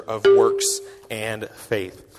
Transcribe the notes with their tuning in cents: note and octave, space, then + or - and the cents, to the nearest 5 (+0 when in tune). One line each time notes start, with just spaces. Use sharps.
G4 +15